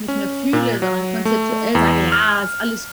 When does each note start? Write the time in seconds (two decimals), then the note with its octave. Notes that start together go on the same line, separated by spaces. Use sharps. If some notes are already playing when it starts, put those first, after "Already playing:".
0.08 C#4
0.53 A#2
0.82 F#3
1.25 A3
1.75 E2
2.12 F6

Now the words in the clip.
nicht mehr fühle, sondern konzeptuell sage, ja, ist alles